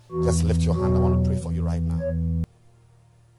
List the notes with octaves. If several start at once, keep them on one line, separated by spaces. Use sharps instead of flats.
E2 E3 F#4
E2 B2 F#3 F#4
E2 E3
E2 E3 C#5